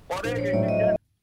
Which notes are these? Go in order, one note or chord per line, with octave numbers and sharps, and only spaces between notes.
A#1 C5
C#5
A2 F#3 D5
D#5